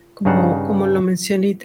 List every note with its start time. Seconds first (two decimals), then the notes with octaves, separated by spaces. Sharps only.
0.25 G2 C#3 D#4 F5 F#5 A5